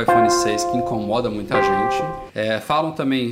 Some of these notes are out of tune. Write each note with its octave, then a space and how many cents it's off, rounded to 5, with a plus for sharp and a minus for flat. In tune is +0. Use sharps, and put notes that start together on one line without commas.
F4 +0 C5 +0 F5 -5
G4 +0 C5 +0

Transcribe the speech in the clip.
iPhone 6, que incomoda muita gente. É, falam também...